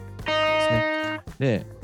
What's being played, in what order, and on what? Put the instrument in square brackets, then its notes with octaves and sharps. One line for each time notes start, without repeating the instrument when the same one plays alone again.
[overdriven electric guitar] D#4 [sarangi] D#5